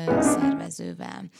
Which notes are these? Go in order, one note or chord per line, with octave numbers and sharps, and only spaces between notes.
C2 B2 G#3 B3 C#4 E4
D#4
D4
C#4